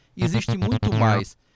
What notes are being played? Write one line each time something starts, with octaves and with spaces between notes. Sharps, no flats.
A#2
A#2
A#2
G#2
A2
G#2
A2